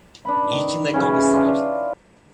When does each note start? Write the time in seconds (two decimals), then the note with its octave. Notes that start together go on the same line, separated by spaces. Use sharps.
0.25 D4 B4 B5
0.51 D#3
0.94 C#3 E3 C#4
1.33 D4 F4